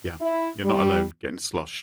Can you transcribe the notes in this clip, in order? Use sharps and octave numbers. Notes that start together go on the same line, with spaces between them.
E4
G3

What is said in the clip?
Yeah. You're not alone getting sloshed.